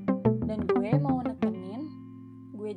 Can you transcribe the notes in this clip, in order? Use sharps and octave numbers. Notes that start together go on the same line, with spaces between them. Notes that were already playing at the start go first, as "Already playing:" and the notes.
G3 C4 C5
B2 A3 A4
E2
E2
G3 G4
B3
D3
F2
C4
A3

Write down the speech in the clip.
Dan gue mau nekenin, gue